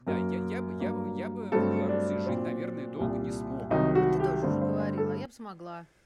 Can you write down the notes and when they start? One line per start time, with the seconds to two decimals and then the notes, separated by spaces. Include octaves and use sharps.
0.07 F#2 F#3 A#3 A#4
0.80 G2 F#3 A#3
1.52 G2 F#3 A3 C4 A4
1.89 D4
2.26 A#2 F#3 C4
2.98 C2 A#2 G3
3.71 C2 C3 D#3 F#3 D#4
3.95 F#4
4.20 G4
4.43 G2 D3 A3 C4 C5
4.61 C5
4.80 C5
4.98 A4